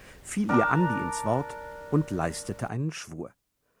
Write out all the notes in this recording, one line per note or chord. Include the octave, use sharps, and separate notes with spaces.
D4 A#4 A5 A#5